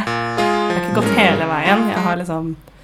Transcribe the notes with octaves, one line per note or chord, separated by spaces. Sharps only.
A#2
G#3 F4 G#4
F3
G#3 C#4 A#4
C#3
G#3 F4
G#3